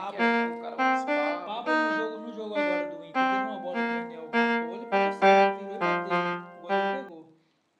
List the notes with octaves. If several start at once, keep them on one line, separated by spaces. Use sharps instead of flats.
A#3
C4
D4
D#4
D4
C4
A#3
A#3
G3
G3
F3
F3
G3